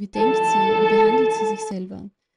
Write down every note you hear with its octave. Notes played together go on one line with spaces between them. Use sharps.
A4 A5